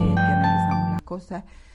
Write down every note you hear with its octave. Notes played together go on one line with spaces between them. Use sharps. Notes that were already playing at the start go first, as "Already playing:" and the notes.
Already playing: G2 F3 A3 D5
G5
A5
D6